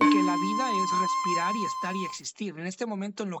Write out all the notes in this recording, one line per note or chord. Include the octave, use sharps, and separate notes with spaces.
D4 C6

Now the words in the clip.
de que la vida es respirar y estar y existir, en este momento en lo